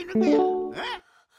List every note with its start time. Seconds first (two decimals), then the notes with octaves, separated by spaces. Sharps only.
0.15 A3
0.21 F#4
0.27 D4
0.33 A4
0.39 F#4